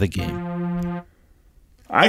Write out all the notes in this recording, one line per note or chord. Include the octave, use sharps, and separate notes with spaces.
F3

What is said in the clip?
the game. I